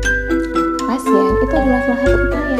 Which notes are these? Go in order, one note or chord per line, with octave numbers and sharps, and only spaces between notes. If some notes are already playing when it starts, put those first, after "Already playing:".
Already playing: B4
A4
C#5
E5
D5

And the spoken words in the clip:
pasien itu adalah salah satu upaya.